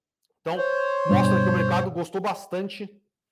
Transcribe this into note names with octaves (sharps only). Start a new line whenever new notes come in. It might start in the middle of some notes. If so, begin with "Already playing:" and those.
C5 C#5
G2 B2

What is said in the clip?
Então, mostra que o mercado gostou bastante